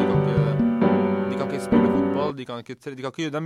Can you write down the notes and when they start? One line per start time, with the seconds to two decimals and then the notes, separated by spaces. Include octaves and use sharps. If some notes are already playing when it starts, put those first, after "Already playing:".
Already playing: G2 F#3 B3 D4 G4
0.14 D3
0.37 D3
0.59 A#3
0.82 G2 F#3 B3 D4 G4
1.71 G2 F#3 A#3 B3 D4 G4
1.95 C#4